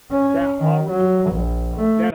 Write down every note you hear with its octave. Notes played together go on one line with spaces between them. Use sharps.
C#4
D#3
F#3
A#1
A3